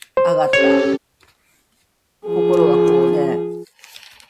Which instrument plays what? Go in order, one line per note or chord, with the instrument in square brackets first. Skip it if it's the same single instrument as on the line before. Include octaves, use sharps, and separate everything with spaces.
[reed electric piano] C5
[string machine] C#4 G4 A4 [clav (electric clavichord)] C#5
[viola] F3 G#4